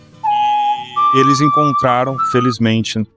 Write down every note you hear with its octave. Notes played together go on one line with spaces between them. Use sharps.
A5
G#5
D6
E6
D#6